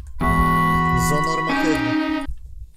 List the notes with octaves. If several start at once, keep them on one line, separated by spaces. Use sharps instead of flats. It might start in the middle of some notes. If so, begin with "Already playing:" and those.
E2 F#4 B5
C#4 D#4 G4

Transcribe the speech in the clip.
E, zonormatywny.